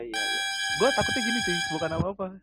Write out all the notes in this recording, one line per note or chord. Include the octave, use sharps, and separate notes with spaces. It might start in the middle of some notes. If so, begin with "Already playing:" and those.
G5 G#6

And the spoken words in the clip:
iya iya. Gue takutnya gini cuy bukan apa-apa.